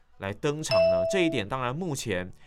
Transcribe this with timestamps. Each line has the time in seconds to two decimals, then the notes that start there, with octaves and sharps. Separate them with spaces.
0.71 E5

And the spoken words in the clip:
来登场呢？这一点当然目前